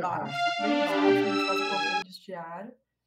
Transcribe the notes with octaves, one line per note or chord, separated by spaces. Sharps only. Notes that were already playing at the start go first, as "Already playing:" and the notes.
F5
D4
G4
E6
G#5